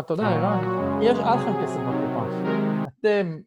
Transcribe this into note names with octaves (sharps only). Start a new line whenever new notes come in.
A#2 F#3 F#4
F#4
F#2 C#3 G#3
C3 F#3 G#4
C3 D#3 F#3
C3 D#3 G#3 A#4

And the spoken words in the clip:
אתה יודע, ערן, יש, היה לכם כסף בקופה. אתם